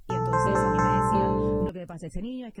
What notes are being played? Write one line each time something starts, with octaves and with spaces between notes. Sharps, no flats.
B1 A4
A4 C5
A2 G3 D4
A4 C5
B1 A4 C5
A2 G3 D4